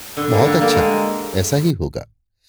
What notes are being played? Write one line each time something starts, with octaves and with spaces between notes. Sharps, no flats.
D3
G3 A#3
D3
G3 A#3
G#3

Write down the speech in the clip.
बहुत अच्छा। ऐसा ही होगा।